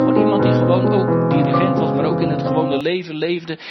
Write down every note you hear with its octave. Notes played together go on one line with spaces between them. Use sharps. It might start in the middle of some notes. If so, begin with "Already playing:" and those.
Already playing: B2 C4 D#4
G#3
B2
C4
G#3
E3
C#3
C4 D6
G#3
E3
C#3
C4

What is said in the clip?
Gewoon iemand die gewoon ook dirigent was, maar ook in het gewone leven leefde.